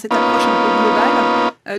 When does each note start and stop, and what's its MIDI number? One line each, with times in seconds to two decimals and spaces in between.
0.11 1.49 58
0.11 1.49 59
0.11 1.49 61
0.11 1.49 63
0.11 1.49 65
0.11 1.49 71